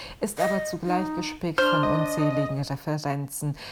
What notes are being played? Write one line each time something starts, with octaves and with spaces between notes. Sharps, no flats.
D#5
D#4
D4 C5 F6
D#5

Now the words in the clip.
ist aber zugleich gespickt von unzähligen Referenzen